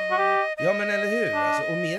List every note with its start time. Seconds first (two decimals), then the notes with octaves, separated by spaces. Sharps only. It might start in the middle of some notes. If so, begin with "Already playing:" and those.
Already playing: D#5
0.11 F#4
0.18 G4
0.57 D#5
1.34 D4